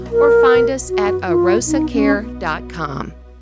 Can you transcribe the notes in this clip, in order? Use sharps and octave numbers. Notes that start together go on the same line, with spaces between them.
A#4
F#4
F4
D#4
C#4